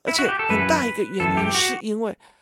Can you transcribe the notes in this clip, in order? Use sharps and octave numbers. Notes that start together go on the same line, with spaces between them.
E4
F#4
G4
A4
F#2 E3 B4
F#2 E3 A4
G4
F#4